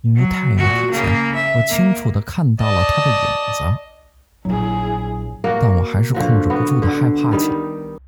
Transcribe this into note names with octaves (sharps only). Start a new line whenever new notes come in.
F#3
A#2 F#4
C#3 A#3
E5
A#3
D5 D#5 A5
A#1 F#3 E4 G#4
A#3 F#4 A#4
D3 F3 F#4
B3 F#4
D3
D#3 G3 D#4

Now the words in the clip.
因为太阳底下，我清楚的看到了他的影子。但我还是控制不住的害怕起来。